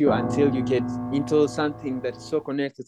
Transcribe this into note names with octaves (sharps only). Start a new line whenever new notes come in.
A1 E2 B2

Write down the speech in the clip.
you until you get into something that is so connected